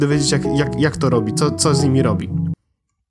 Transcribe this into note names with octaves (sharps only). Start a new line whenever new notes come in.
C#2 D#4 F#4
C#3 F#3
C#2 E4 G#4
B2 F#3
F#2
E3
D#2 D#4 F#4
C#3 E3
F#2 E4
C#3 E3
G#4
F#2 D#4 F#4
E3 E4
F#2
C#3 E3